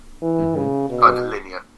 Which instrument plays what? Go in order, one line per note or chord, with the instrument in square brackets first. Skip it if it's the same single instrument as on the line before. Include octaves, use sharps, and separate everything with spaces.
[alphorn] E3
C#3
B2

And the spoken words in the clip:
Mm-hmm. kind of linear.